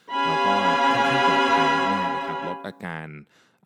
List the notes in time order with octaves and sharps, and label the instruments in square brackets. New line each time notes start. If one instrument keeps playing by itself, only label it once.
[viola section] B3 C#4 G4 F5 G#5 B5